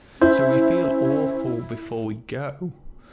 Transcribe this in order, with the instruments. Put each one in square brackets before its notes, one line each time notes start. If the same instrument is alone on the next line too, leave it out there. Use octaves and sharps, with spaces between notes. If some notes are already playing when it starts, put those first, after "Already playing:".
[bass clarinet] C#4 [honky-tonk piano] E4 [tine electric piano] C5